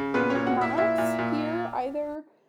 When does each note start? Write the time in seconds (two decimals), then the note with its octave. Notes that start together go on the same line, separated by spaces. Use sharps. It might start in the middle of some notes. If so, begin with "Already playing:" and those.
Already playing: C#3
0.14 A#2 B3 B4
0.30 C#4 C#5
0.35 A#2
0.47 F#4 F#5
0.57 A#2 E4 E5
0.77 A#2 E4 E5
0.98 A#2
1.19 A#2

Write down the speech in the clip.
monarchs here either.